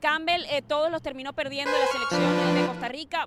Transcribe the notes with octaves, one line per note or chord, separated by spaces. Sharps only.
B4 C5 G#5
C#6 F6
F3 D4 B4